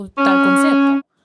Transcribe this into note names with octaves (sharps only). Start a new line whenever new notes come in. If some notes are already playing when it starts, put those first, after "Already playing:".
C#4